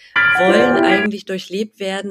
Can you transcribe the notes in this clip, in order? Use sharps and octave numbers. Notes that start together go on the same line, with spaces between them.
F6 G#6 A6 B6 D7 F#7
F#5
F4 C5 D5
E2
E4 G4
G#6 B6 D7 F7